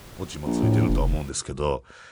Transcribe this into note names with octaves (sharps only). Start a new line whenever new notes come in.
A#1
A2
F1